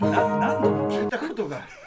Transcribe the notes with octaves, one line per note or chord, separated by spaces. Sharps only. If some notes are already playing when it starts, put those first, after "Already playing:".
G#2 D#3 A#4 D#5
A#4 D#5
G#2 D#3 G#4 C#5